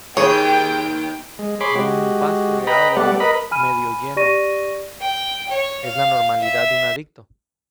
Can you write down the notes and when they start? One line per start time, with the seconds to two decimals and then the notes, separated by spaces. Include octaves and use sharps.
0.17 D#2 G#4 C#5 G5
1.39 G#3
1.60 G#4 C#5 B5 C6 D6
1.75 G#3 F#4 G4
2.67 B4 D#5 G5 A#5 B5
2.97 G3 A3 B3 G4 D5 F#5
3.20 A#4 B4 D#5 B5
3.51 G#5 B5 F6 D#7
4.16 G4 D5 C#6 A#6 D#7
5.01 G5
5.50 C#5
5.84 F5
6.40 E5